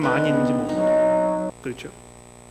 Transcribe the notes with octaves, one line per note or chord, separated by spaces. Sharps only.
D3 C4 D#4 B4
B3 G#4
F#3 D#4